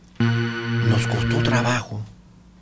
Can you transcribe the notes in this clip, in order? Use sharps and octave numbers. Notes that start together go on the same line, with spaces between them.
A#2 F#6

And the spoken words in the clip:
nos costó trabajo